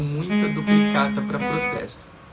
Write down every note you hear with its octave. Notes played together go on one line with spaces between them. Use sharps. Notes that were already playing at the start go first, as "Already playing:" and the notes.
G#3
G#3
B3